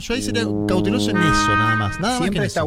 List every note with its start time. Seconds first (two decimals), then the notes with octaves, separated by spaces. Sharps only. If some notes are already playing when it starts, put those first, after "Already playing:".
0.13 G#2
1.15 D#4